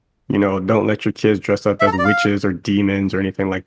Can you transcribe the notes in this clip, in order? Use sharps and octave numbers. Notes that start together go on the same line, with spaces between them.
E5
A4
A#5
D5
F5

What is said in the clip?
You know, don't let your kids dress up as witches or demons or anything like